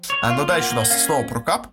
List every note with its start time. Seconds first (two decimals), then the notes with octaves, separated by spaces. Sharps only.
0.10 C#5
0.30 F4 F5
0.50 A#3
0.60 F#5
0.70 A#3
0.90 C#4 F5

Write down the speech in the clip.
А, но дальше у нас снова прокап.